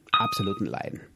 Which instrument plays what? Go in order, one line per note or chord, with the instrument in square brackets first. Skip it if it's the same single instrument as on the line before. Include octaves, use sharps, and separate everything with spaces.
[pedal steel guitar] D#6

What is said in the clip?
absoluten Leiden?